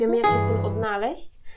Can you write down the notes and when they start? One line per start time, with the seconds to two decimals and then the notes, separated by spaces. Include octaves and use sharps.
0.24 G2 E3 G#4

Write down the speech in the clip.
wiemy jak się w tym odnaleźć.